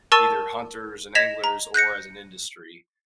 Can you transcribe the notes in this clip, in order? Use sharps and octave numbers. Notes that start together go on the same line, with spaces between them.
A#4 A5 C#6 E6 A6 D#7
D#5 G#6 A#6 B6 E7 F7
A#5
F#6 G6 A#6 C#7